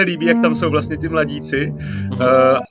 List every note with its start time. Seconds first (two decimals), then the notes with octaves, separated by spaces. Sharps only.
0.14 A#3
0.56 G1
0.90 D#2
1.53 D2
1.82 G2
2.17 B3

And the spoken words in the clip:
líbí, jak tam jsou vlastně ty mladíci uh-huh.